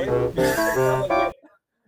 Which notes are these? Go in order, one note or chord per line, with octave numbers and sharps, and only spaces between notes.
C#2 B2
C2 C3 D4
A3 E4
C3
D4 E4 F4 C#5 G5 D6